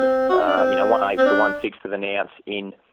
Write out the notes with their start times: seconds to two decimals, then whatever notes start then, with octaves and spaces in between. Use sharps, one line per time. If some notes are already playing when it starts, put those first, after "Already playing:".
Already playing: C4
0.29 F#4
0.38 D#4
0.47 D4
0.57 C4
1.18 C4
1.26 D4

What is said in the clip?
uh, you know, one eighth to one sixth of an ounce in